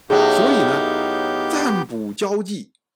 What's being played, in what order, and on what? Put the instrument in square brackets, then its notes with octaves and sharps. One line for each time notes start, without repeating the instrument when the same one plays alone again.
[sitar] A2 F#3 [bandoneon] B3 G4 G6 [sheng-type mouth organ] D#4 F5 [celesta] G#4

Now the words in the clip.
所以呢，占卜交际